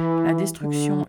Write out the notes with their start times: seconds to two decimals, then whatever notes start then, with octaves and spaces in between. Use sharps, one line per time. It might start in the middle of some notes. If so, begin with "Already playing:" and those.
Already playing: E3
0.61 D3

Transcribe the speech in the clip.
la destruction